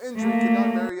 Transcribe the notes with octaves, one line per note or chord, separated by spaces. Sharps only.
A3 A#3